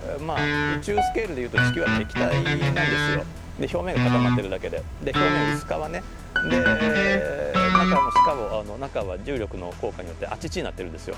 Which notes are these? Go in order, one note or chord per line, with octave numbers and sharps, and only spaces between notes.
D3
F#5
B2 F#6
A2
B2
C#3
D3
C#3
D3
B2
D3 E6
F#6
B2
A2 F#6
A2
G3
F#3 E6
D6
B5
B5